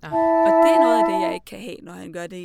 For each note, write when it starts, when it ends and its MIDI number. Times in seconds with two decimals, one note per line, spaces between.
0.11 1.31 64
0.11 1.31 76
0.11 1.31 81